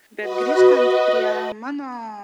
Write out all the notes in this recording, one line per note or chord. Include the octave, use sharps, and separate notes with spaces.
F#4 B4 D#5